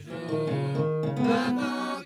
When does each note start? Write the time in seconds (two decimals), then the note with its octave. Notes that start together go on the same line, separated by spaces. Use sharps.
0.10 E3
0.28 D#3
0.47 C#3
0.75 D#3
1.03 C#3
1.16 B3
1.24 A#3
1.31 B3
1.44 B3
1.58 D#4